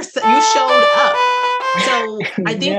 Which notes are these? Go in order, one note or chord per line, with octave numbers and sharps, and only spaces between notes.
A4
D5
B4
C5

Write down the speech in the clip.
you showed up. So I think yeah.